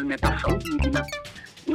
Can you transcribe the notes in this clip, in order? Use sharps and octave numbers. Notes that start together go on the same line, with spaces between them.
C2 A2 D#3 G#5 A5 F#6
A1 F#2 C3 F3 E5
E6 F6 B6
C#2 C5
D2 D4 G5
D5 C#7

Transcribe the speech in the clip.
alimentação digna. E